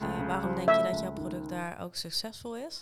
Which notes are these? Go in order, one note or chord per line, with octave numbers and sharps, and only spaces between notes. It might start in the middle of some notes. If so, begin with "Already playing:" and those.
Already playing: C#2 A3
C#3
F3
A3 E5
C#2
D#3